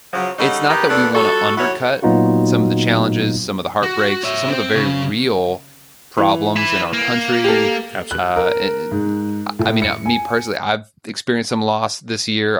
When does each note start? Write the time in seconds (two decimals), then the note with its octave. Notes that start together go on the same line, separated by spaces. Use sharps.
0.13 C#3 F3 F#3
0.39 C#3 G3 C#4 D#4 A4 F#5
0.68 E2 D#3 D#4 G4 B4
0.89 E2 A3 B3 D4 A4 D5
1.15 F3 G3 F#4 A4
1.57 D#2 F#3 E4 F#4 C#5
2.02 A#2 F#3 B3 D#4 F4 F#4
3.83 F#4
4.23 C#5 E5
4.48 C4
4.75 C#3
6.17 E3
6.56 E4 B4
6.93 A#3
7.44 G4 A4
8.11 F#6
8.36 A#4
8.91 G#2
9.59 A2
9.82 C#7
10.06 G#5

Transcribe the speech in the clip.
It's not that we want to undercut some of the challenges, some of the heartbreaks, some of the very real problems in our country, Absolutely. uh, I mean, uh, me personally, I've experienced some loss this year.